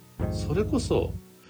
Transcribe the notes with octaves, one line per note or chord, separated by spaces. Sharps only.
B1 F2 G#2 D#3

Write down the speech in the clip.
それこそ